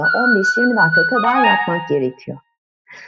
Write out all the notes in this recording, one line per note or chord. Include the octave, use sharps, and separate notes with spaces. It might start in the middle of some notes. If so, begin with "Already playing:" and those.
F#6
F6
F#6
F#6
F#6
F#6
F#6
D#6
F#5
G#5
A#5